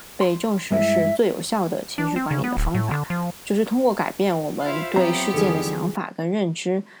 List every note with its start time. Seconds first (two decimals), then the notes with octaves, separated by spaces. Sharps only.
0.21 C6
0.72 G2 G#3 E4 E5
1.98 D4
2.16 C4
2.31 C#3
2.44 B3
2.57 D1
2.74 A2
2.91 D3
3.10 F3
4.61 E4 F4 C5 E5 F5
4.96 F#3 B3 C4 G4 A#5
5.34 F2 D3 E3 G3 D#4 G#4 A4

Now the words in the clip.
被证实是最有效的情绪管理的方法，就是通过改变我们对事件的想法跟认知，